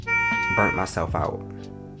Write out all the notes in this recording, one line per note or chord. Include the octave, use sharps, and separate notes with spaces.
A#4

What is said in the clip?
burnt myself out.